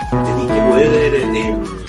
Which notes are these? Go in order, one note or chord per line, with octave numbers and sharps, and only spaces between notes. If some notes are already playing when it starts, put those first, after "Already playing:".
Already playing: G#5
B2
A3 E4
B2
A3 E4